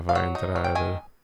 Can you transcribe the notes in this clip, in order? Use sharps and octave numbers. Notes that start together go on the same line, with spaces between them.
F5
F#3 F#5
D#4
F#3
G5
D#3 G#5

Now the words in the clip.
vai entrar uh,